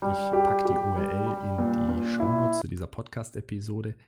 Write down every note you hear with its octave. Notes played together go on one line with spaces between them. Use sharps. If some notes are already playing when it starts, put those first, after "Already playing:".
G3
G4
G4
G3
G3
A#2
A#2
E4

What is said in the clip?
Ich packe die URL in die Shownotes zu dieser Podcast-Episode.